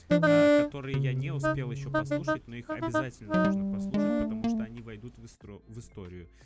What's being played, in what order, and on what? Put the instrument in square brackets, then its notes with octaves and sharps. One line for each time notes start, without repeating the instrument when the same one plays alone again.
[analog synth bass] F3 [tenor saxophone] D4
[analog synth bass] E3 [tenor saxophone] D#4
[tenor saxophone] D4
[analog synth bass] C#3
C3
C#3
[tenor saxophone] D#4
D#4
D4
D#4
D#4
E4
D#4
D#4
[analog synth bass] F#3
G3
[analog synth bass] G#3 [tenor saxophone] D4
[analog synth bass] A#3
A3
A#3
A3